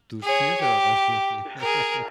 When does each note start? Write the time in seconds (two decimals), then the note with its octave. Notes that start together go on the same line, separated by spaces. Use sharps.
0.24 G#4 C#5
0.60 G4
1.60 G#4 A#4